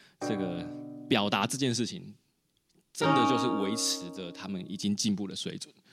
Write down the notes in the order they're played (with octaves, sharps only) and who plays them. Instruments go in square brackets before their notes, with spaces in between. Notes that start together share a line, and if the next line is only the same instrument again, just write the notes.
[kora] B2 D3 G5
C#4 D#4 A#4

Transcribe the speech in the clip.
这个。表达这件事情，真的就是维持着他们已经进步的水准。